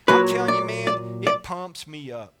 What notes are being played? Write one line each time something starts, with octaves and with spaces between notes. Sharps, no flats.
A#2 F#3 B4
D5
D5
D5